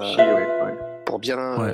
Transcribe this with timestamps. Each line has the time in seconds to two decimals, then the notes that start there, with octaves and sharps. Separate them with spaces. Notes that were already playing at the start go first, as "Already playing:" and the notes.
0.17 F4 B4 E5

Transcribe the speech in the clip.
euh, ouais. pour bien, Ouais.